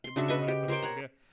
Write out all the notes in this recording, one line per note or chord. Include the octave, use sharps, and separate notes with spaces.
C6
C#3 D4 F#4 E5
B4 D#5 C#6
G4
A#4 C5 C#5 G5
C#5 F#5 A#5